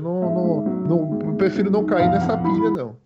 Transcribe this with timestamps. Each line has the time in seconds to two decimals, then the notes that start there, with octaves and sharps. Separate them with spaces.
0.22 G#2 E5
0.44 G#2
0.66 F#3
0.89 D#3
1.11 G#2
1.33 G#2
1.56 F#3
1.77 D#3
2.00 F2 F5
2.21 F2 F#5
2.44 E3 B5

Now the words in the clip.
Não, não, não, prefiro não cair nessa pilha, não.